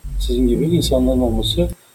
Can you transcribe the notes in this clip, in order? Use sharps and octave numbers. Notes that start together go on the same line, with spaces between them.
F#1
G#1
G1
E3
A#2
B1
A1
F#2
D1
A2
B1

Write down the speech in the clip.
sizin gibi insanların olması